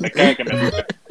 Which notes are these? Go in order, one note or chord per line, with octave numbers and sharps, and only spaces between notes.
B2 B3 C#5
F2 G#4 D#5 F5